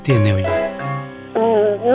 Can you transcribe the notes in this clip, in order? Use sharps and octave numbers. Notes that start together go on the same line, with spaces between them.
C4 C#5
E4 G#4 B4 E5
C#3